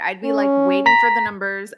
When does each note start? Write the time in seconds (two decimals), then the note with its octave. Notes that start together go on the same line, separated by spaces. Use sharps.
0.25 C#4
0.86 A#5 B6